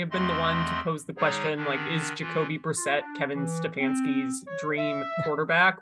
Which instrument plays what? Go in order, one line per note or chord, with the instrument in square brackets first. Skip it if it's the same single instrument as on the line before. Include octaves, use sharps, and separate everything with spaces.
[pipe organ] E2 A3 C4 D#5 C6
D3 G3 D#4 G#4 C#5
D3 D#3 D4
E3 F4
[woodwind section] F4
D4
E3
C4
C#5
E5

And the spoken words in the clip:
have been the one to pose the question like, is Jacoby Brissett Kevin Stefanski's dream quarterback?